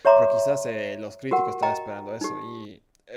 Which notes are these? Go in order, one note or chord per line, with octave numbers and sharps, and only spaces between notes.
G4 C#5 E5 A#5 C6 D6
F#4 G4 A#4 F#5
D#5 G5 A#5
D#4 G4